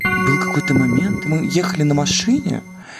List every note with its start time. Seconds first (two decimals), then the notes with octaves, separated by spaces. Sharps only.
0.01 F#3 C7